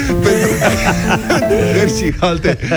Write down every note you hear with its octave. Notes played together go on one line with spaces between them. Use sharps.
F3
A3
A2
E5
A2 D5
F3
A3
A2
A2 E5
F3
A3